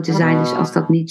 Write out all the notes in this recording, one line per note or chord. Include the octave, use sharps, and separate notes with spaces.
D3
G3
B2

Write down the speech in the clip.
te zijn. Dus als dat niet